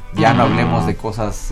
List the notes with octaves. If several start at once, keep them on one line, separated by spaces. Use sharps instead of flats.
D#3
C#3
F#2
C3
E2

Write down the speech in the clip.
ya no hablemos de cosas